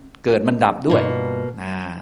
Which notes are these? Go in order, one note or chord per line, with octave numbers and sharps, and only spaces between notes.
G2 B2 A#3 D#4 F4